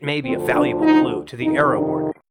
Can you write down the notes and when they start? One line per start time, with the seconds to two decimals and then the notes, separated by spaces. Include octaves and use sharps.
0.22 D2 D3 F3 C4
0.53 D4
0.82 D#4
1.42 F2 C3 D#3 D#4
1.72 D4